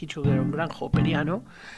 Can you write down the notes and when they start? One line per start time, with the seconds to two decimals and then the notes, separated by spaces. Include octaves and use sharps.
0.24 C3 F3 A3 D4
0.93 C3 F3 A3 D4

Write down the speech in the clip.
Hitchcock era un gran hopperiano,